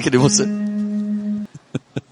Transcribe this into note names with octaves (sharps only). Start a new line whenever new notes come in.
G#3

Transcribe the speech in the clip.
que nem você.